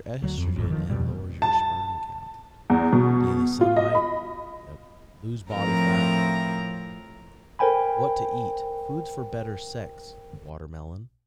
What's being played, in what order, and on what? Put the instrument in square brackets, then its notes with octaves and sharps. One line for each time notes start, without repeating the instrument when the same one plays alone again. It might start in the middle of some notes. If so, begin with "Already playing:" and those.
[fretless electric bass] D2 F#3
F2
G1 F2 A2
D#3 F3
D1 F2 B2 G3
[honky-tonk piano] A5
E2
B2
F4
D#5
B5
[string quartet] A2 F3 C4 A#4 A#5
[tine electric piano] A4 A#4 C5 G5 G#5 B5